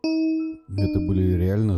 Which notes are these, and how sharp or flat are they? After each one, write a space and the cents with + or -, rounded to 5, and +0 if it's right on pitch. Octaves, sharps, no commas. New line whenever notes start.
D#4 +45
D#4 -45